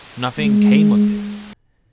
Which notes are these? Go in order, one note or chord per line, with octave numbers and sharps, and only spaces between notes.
G#3